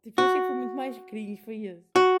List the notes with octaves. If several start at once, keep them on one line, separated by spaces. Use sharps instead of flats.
F#4
F#4